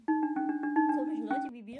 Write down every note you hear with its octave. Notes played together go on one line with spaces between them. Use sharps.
D#4
D4
C#4
D4
D4
D#4
D4
C#4